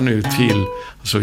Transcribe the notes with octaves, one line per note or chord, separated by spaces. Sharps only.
C#3
B4